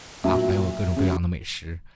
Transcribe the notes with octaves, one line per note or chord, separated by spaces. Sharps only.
A#2 F#3 E5
C#3 F#3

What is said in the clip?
啊，还有各种各样的美食。